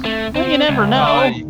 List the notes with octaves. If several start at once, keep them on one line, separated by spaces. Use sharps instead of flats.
A3
C4
C#2
D4